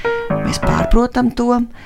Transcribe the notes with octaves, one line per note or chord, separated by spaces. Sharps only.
A#4
G#1
B1
E5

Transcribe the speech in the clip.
Mēs pārprotam to,